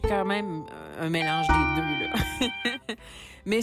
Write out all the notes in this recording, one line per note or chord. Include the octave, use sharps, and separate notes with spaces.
A#3 A4
G5
D2 D#4 F4 A#5 D6 F#6